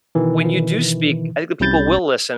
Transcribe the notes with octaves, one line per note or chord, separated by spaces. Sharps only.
B2 D#3 E3
C2 C3 C#4 B5 G6 A6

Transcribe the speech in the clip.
when you do speak, I think the people will listen.